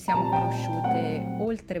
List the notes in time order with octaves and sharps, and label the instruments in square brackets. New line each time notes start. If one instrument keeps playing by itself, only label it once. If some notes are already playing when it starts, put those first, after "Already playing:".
[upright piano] A#5
[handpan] A#2 G3 C4 [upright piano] A5
[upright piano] G5
[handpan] F#3 A3 C4 [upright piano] F#5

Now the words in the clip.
siamo conosciute oltre